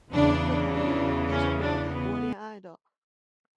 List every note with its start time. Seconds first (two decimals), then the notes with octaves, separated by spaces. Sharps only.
0.11 E2 C#3 E3 D4
0.70 D4
1.30 C#4
1.59 D4
1.89 B3